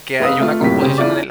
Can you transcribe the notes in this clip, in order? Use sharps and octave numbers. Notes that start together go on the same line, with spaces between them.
F1 B4 F5 D#6 E6
A3 F4
F#2 A2 C3 G3 A#3 B6
C#3 C4 G4
E2 E4 F4 D5